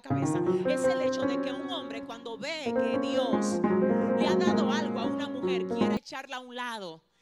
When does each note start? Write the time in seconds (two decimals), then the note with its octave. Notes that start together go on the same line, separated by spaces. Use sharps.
0.10 C#3
0.22 D#3
0.33 F3
0.46 F#3
0.65 C4
0.84 C4
1.04 C4
1.22 C#4
2.66 A#3
2.76 C4
2.94 C#4
3.14 C4
3.33 G#3
3.52 F3
3.64 G#3
3.70 F#3
3.82 C4
3.90 A#3
4.02 A#3
4.08 C4
4.21 G#3
4.28 F#3
4.47 G#3
4.53 A#3
5.04 C#4
5.43 F#3
5.71 A#3
5.81 G#3